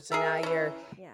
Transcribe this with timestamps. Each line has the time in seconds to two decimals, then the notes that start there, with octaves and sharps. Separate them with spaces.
0.12 G#4 A#4 E5
0.43 E3 C#4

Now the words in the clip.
So now you're Yeah.